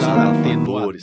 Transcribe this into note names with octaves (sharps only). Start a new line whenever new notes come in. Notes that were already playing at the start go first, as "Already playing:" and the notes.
Already playing: D#3 F#3 B3 E4 A#4
A#3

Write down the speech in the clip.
Alguns abafadores.